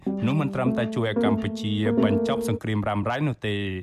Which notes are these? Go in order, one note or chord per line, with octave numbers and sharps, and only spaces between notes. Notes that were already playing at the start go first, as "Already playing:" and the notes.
G3
A3
A#3
A3
A#3
A3
A#3